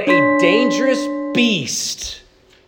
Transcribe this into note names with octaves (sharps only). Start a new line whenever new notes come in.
D4 C#5 C6 B6